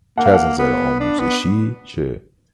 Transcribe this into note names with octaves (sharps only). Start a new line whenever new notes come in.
A#3 F#5
F5
F#5
B3
D4
B3